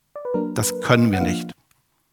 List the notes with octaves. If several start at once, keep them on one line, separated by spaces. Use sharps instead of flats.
D5
B4
F#3 A#3 D4 A#4
B4
D#5
F#5
F3 A#3 D4 F4 F5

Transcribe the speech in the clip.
Das können wir nicht.